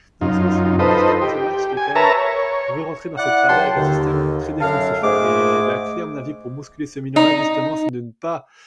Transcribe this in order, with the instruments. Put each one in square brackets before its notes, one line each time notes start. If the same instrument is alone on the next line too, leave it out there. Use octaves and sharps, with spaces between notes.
[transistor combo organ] F#2 D#4 F4
D#4 F4 A4 B4 C5 D#5
G4
G#5
A#4 B4 C#5 E5 A5 A#5
C#5
[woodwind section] E4 D5 F#5
C#2 F#3 G5 A5 C6
D#2 D3
F#2 A4 A#4 F5
G#2 G#3 A3 G#4 D6
[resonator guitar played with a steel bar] D#4